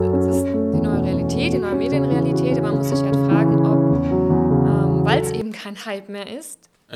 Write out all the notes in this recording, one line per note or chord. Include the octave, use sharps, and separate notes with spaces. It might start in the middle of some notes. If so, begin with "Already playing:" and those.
Already playing: F#2 F#3 C#4 A4
C#4
C#4
A3
E2
B2
C#4
A3
F#4
C#4
C#3
E3
F#4
C#4
C#3
C#4
C#3
E3
C#3
C#4
E2
F#3
E2
C#3
E2
F#3
A4